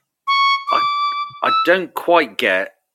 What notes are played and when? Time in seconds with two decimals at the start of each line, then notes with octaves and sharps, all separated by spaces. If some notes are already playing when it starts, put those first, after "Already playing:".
0.27 C#6
0.68 D6
1.45 E6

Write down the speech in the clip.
I I don't quite get